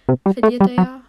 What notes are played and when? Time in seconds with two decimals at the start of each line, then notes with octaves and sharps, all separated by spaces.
0.09 C3
0.26 G3
0.43 A3
0.60 G3
0.78 F#3